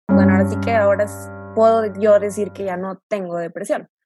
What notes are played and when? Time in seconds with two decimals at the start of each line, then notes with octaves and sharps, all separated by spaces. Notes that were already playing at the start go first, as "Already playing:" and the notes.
0.09 G2 C#4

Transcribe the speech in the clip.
bueno, ahora sí que ahora puedo yo decir que ya no tengo depresión.